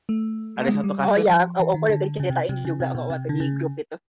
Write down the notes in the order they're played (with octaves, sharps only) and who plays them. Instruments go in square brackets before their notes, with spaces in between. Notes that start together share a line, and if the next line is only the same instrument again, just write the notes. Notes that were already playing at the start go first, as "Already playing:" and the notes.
[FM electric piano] A3
G#3
G3
G3
F3
E3
D#3
D3
C#3
C3
C3
C#3
C3
B2
C3
D3
C#3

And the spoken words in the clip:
ada Hmm? satu Oh kasus ya, aku aku udah diceritain juga kok waktu di grup itu.